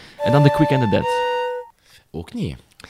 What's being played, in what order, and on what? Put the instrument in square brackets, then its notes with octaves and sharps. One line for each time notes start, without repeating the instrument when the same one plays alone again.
[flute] D5 [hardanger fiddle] A5
[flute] B4 [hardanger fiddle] A#5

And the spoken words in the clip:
En dan The Quick and the Dead. Ook niet.